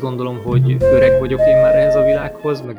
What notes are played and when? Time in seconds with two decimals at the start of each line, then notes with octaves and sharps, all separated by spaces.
0.47 C3 E3
0.80 F1 F4 C5
1.38 D#5